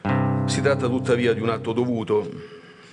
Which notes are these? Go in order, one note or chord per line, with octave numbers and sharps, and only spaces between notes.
G2 C3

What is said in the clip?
Si tratta tuttavia di un atto dovuto,